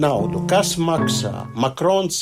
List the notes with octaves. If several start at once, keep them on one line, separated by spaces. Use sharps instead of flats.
D2 F3
A2 C3 C#6 G#6